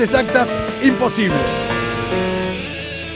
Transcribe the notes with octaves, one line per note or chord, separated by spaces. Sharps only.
A3
D5
A3 D#5
G3 D5
A#3 C5
A#2
F#3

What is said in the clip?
exactas, imposible.